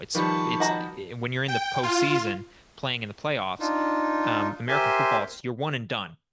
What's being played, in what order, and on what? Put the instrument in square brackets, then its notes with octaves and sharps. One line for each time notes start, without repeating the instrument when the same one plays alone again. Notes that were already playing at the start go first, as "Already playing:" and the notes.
[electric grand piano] D#3 F3 G3 [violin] B4 A5 [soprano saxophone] C#6
[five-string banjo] F#4 A#5 B5 [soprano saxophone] D#5
[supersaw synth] G5
F4
[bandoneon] D4 D#4 F4
G4 A#4 C5 E5 G#5 C6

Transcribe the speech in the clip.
It's it's when you're in the postseason playing in the playoffs, um, American football, it's you're one and done.